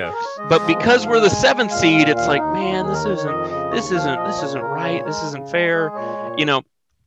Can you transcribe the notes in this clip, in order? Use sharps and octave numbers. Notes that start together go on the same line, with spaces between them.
G#4
A#4
C#5
G#3 D#5
F3
G#2
D#3 F5
G#3 G#5
G#3
A#2 F5
A#2 F5
D#2 F5
D#2 D#4
D#2 F4
D#4
D#3 G#4
A#4
D#3 C#5
C#5
F2 D#5
C#3 D#5
D#2 C#6
F3 F5
A#2 D#5
C#3 C#5
C#3 A#4
A#2 C#5
G#3 A#4
C#3
G#3
G#3 G#4
A#2 C#5
A#2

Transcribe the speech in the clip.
yeah. But because we're the seventh seed, it's like, man, this isn't this isn't this isn't right. This isn't fair. You know,